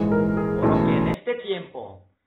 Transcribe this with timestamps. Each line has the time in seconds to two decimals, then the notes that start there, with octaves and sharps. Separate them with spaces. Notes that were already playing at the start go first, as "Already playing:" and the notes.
Already playing: A#1 G#2 E3 G#3
0.12 A#4
0.37 G#4
0.62 B1 A2 E3 A3 C#4